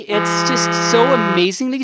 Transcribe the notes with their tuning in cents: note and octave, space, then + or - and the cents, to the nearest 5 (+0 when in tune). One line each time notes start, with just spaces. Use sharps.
F3 -45 G#3 -30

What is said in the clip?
it's just so amazingly